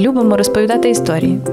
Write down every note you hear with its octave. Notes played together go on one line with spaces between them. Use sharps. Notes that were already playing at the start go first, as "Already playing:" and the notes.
B4
F4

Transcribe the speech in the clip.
любимо розповідати історії,